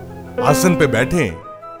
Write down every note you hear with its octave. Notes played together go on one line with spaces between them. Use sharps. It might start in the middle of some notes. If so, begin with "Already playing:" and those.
Already playing: F2 C3 F3
B3
C4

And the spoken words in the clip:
आसन पे बैठे